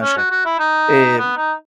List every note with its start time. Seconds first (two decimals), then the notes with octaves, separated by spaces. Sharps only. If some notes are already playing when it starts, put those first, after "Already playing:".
0.02 C#4
0.17 F#4
0.31 F#4
0.45 E4
0.59 D#4
1.18 B3
1.37 D#4